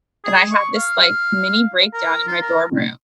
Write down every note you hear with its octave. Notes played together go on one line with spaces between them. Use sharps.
G#4
C#6
F5
A#4
F4
A#4